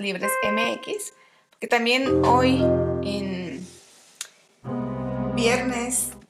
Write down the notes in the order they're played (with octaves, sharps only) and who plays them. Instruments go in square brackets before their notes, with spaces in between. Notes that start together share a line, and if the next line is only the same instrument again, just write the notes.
[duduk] C5
[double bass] F2 C3 [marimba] D#4 G4 C5
[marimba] F4 D#5
[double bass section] C2 C3 G#3 B3